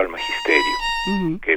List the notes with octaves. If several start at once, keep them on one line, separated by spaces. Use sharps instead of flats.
A#5
B5
A#5